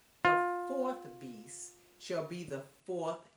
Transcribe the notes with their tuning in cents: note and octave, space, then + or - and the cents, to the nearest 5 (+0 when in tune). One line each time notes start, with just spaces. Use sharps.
F4 +15